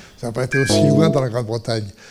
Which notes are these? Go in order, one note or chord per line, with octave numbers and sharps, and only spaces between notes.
G6 G#6 D7
G#2 F4 A#4 E5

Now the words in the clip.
ça n'a pas été aussi loin dans la Grande-Bretagne.